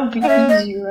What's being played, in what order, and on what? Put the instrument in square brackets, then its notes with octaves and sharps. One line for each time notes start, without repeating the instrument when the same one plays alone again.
[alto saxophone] D#4 [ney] F#5
[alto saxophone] C#4 [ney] E5
[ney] D#5